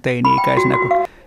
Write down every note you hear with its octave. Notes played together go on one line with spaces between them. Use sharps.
B5
G5
F#4
F#4
F5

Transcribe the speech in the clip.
teini-ikäisenä, kun